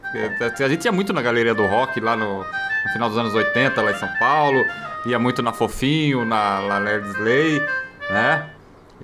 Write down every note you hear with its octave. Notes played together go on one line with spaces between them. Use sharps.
G5
A#5
A5
G5
F5
D5
C5
C5
C5
C5
D#5
G5
A5
G5
D#5
D5
D5
C5
D5
F5
G5
A5
A#5
A#5
A5
F5
F5
D#5
C5
A#4
A#4
C5
D5
D#5
C5
D5
D#5
D5
C5
D5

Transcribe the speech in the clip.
A gente ia muito na galeria do rock lá no, no final dos anos 80, lá em São Paulo. Ia muito na Fofinho, na, na Lersley, né?